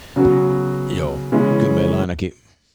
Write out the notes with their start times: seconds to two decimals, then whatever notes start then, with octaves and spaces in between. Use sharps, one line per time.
0.16 C#3 F#3 B3 F#4
1.32 C#3 E3 G#3 C#4 E4